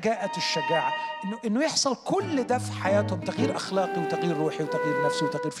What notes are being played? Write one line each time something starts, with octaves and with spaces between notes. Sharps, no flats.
D#5 A#5
D2 F#3 D4 G4 E5 A5
G#2
G#2 A#3 C#5 D#5 A5
D#4
D3 F#3 D#4 F4 G4 A4
G4
B4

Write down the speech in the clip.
جاءت الشجاعة؟ إنه إنه يحصل كل ده في حياتهم تغيير أخلاقي وتغيير روحي وتغيير نفسي وتغيير في